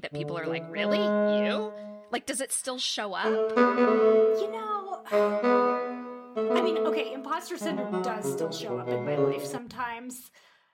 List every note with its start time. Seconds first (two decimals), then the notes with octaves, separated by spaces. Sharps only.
0.13 D3
0.45 E3
0.76 G#3
3.24 A3
3.56 B3
3.77 B3
3.87 A3
5.12 G#3
5.43 B3
6.36 A3
6.50 B3
6.63 A3
7.61 G#3
7.68 F#3
7.76 G#3
7.92 F#3
8.23 C#3
8.39 E3
8.69 B2
8.86 B2
9.06 D3
9.16 C#3